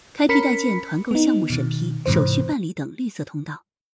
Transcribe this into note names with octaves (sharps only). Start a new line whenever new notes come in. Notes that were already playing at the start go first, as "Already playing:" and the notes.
C#4 A#4 B5 B6 C#7
B3 D#4
B2 D#3
G#2 C3 E3 C5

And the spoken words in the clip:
开辟代建团购项目审批、手续办理等绿色通道。